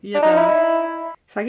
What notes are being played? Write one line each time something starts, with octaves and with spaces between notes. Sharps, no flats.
D4
D#4
E4